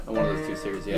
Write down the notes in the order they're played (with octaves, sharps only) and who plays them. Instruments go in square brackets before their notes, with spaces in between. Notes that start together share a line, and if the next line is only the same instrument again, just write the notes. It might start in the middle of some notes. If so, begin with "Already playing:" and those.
[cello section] D#3 [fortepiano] D5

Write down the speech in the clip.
On one of those two series. Yeah.